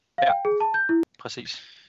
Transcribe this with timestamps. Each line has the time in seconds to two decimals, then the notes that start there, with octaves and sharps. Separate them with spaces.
0.18 F5
0.29 G5
0.45 G#4
0.60 A5
0.74 G6
0.89 E4